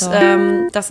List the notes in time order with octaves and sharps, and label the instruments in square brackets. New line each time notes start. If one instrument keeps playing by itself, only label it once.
[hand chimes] F4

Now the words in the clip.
so. ähm, das